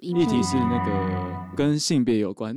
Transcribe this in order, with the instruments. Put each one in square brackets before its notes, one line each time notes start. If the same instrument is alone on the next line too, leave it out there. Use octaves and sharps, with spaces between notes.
[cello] F#2 E3 [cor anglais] B3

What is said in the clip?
影议题是那个跟性别有关。